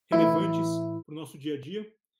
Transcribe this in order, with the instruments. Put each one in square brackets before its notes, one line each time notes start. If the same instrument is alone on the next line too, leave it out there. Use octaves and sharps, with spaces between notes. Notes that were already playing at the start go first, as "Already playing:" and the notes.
[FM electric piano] A2 E3 E4